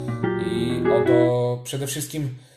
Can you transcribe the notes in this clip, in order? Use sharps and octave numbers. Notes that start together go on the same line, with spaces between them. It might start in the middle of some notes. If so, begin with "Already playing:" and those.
Already playing: B1
A#2
F#3 F4 G4
E2
E2
B2
G3 F#4 G#4
G2
E4 F#4